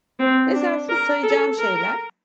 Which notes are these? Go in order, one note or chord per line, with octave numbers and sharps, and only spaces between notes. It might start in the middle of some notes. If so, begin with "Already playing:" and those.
C4
D4
A#4
A4
A#4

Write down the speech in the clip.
Mesela şu sayacağım şeyler